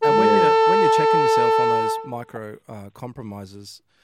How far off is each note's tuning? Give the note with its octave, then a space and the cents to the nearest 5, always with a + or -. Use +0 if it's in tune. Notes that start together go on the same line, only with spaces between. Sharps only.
A4 +20